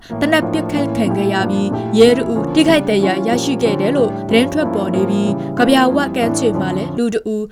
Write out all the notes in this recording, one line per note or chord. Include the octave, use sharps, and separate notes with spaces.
A2 E3 A#3
A2 F3 A#3 D4 F4
A2 E3 A#3 C#4
A#2 A3 E4 G4
G2 F3 A#3 D4
A#2 A3 E4 G4
F2 E3 A#3 E4
D3 F3 A#3 C#4
C#3 G3 D4
E3 G3 C#4 F4
A#2 F3 A#3 C#4 G4
D3 F3 C#4 G4
A2 G3 D4 G4
G2 F3 C#4
G2 F3 A#3 C#4 E4
A2 F3 A#3 C#4 E4
C#3 E3 G3
E3 A#3 C#4 F4
F2 E3 G3
A2 E3 A3 D4
F2 D3 F3 C#4